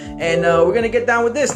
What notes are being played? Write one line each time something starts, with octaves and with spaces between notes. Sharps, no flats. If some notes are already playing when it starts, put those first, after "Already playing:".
Already playing: D3 A3 D4
E3 C4 G4 C5